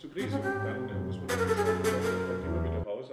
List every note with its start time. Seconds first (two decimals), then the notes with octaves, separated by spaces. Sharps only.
0.19 G#2 C4
0.31 C#4
0.43 G4
0.56 G#2
0.92 F#2
1.29 F#2 B4
1.38 A#4
1.48 A4
1.57 G#4
1.66 A4
1.84 A4
2.03 A#4
2.40 E2